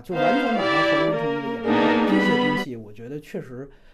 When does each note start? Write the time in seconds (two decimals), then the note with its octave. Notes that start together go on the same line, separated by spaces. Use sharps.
0.14 B3 D#4 C5 F5
0.57 E4 G4 D5
1.11 A#3 A#4
1.65 A#3 B3 D4 D#4 G#4 A#4
2.08 G3 B3 B5